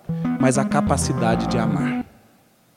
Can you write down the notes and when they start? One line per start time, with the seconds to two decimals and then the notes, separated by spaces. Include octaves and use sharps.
0.09 E3
0.25 B3
0.40 B3
0.55 G#3
0.71 G#3
0.86 E2
1.02 C3
1.17 F3
1.33 A1
1.48 F3
1.63 D3
1.79 B3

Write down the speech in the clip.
mas a capacidade de amar.